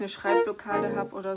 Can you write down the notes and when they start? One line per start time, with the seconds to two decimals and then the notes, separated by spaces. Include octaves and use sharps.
0.26 F4 A#4
0.70 F2 C#3 A#3 D#4 G#4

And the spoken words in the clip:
eine Schreibblockade habe oder